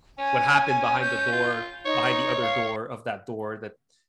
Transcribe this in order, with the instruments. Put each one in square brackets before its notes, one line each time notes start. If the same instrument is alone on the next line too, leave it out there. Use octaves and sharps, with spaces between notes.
[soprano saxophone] C#4 [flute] G#5
[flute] G6
[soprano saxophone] F4
[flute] D#4 [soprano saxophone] C#5
[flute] F5